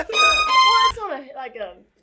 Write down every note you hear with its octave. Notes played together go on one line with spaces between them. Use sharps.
D#6
C6